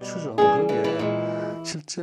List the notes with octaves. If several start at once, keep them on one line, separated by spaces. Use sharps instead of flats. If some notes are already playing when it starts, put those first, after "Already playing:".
Already playing: B2 G3 G4
C#3 E3 G3 G#3 G#4
E3 E4
E3 E4
A#2 G#3